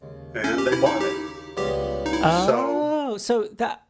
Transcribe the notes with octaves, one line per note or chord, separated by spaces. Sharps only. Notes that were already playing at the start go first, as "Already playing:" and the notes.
Already playing: D#2 C#3 G#3
C#4
G4
E4
D#4
G4
C#2 C#3 G3 B3 G4
D#4
E4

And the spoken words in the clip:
and they bought it. Oh, so, that